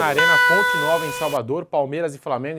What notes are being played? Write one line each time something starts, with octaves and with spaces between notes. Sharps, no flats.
B4